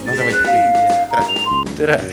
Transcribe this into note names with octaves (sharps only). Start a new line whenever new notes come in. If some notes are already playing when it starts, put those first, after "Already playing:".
A6
B6
F#6
F5
A#5
F7
C6